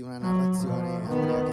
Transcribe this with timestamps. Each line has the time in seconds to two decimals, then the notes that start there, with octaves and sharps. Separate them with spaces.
0.22 F#3
0.63 B2 F3
1.06 D#3 B3